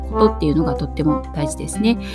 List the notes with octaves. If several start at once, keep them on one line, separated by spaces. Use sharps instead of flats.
A3
B3
C4
D#4